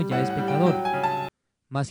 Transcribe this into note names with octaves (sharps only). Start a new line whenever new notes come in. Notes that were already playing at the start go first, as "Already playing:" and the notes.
Already playing: G3
A2 F#5
F#5
G3
G5
F#3 G5
G#5
C#3
A5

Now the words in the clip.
ya es pecador. Mas